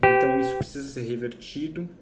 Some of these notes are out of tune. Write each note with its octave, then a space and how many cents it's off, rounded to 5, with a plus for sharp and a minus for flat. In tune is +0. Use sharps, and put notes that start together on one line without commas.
G4 -15 B4 +45 G5 +0